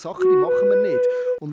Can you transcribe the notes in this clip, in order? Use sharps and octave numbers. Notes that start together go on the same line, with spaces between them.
F#4
B4